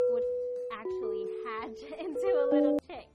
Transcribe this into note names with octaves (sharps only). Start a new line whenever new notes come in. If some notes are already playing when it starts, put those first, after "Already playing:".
Already playing: B4
F#4
A4
B4
B4
C#5
D4 D5